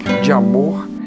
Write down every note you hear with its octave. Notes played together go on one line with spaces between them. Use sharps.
G3 B4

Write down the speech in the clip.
de amor